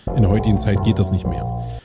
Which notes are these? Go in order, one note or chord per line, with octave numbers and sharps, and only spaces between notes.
F1
B1
A3
F#2
A#1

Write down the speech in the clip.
In der heutigen Zeit geht das nicht mehr.